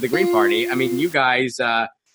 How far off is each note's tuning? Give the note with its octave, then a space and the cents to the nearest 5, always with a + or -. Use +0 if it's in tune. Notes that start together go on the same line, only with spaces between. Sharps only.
F4 +5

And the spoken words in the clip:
the Green Party. I mean, you guys, uh,